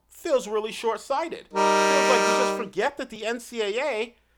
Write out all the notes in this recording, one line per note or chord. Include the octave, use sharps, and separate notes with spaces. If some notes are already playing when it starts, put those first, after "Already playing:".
G3 D#4 A#4